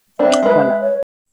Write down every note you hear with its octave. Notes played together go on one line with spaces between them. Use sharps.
C4 D4 E5
G#3 B4
C#5